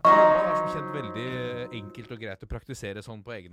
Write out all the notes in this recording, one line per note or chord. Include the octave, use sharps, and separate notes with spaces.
F3 F#3 D#4 D#5 C#6